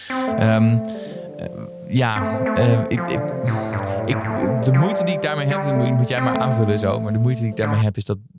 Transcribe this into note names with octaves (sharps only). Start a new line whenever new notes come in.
C4
A3
G3
D3
F3
D3
F3
A3
C4
A3
C4
A3
C4
A3
F3
D3
C3
A2
G2
A2
A2
A2
A3
C4
A3
G3
F3
G3
G3
A3
C4
A3
F3
D3